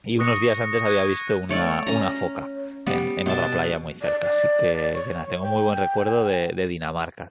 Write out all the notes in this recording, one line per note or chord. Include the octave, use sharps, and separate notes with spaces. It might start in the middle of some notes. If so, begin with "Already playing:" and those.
C#6 D#6 F#6 A#6 C#7
F#6 G#6 D#7
A3 C#5 D5
C#4 A#5
G3 B3
B2 A5
D5
D5
C#5
G5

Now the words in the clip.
y unos días antes había visto una, una foca en, en, otra playa muy cerca. Así que, nada, tengo muy buen recuerdo de, de, Dinamarca.